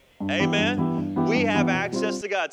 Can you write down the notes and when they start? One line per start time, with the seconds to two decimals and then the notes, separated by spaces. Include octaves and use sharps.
0.20 G2
0.39 E3 B3 E4 G4
0.58 G2
0.78 E3 B3 E4 G4
0.97 G2
1.16 E3 B3 E4 G4
1.35 G2
1.54 E3 B3 E4 G4
1.74 B2
1.93 G3 C4 F4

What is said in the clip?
Amen. We have access to God.